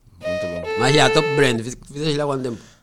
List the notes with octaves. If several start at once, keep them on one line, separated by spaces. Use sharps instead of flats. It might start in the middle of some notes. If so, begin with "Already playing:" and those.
D#5
A4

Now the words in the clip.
Muito bom. Mas já, top brand, fiz- fizeste lá quanto tempo?